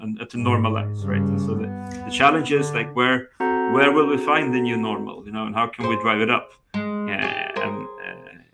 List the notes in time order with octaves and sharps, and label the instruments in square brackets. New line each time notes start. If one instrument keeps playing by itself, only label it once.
[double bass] G#2
G2 C#3
B3
D3
[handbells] C4 F#4 A4 F#5 A#5 G6
[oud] G#4 C5
G#3
G4 G#4
G#4 A#4 C5